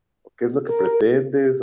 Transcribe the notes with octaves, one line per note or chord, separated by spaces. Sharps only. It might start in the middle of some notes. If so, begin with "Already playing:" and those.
A#4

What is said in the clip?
¿O ¿Qué es lo que pretendes?